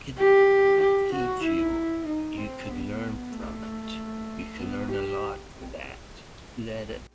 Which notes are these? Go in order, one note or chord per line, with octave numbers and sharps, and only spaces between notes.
G4
G4
F#4
E4
D#4
C4
B3
A3
B3
G4